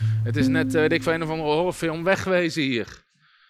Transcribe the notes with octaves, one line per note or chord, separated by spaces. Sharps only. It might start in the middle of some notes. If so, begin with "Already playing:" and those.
Already playing: A2
C4